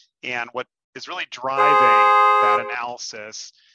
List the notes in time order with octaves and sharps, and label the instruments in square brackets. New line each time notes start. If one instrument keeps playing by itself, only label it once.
[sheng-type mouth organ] G#4 C5